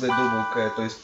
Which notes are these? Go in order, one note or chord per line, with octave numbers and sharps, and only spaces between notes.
G5 B5 D6 F#6 G6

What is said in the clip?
zdaj dobil, ki je to iz,